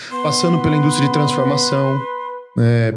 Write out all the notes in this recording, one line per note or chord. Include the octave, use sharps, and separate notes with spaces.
B3 B4 C6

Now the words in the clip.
Passando pela indústria de transformação, né?